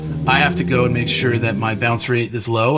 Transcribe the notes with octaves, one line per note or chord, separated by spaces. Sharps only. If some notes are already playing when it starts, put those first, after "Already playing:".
Already playing: D#2
C#3
F2
F#3
F2
D#3
B3
G3
G#2
C#3
G3
E3